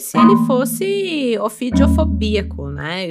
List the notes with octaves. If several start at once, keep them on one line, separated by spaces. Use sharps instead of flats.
E3 A3 A#3 B5 C6 D#6
D#2 F#3 A3 C#4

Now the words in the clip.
se ele fosse ofidiofobíaco, né?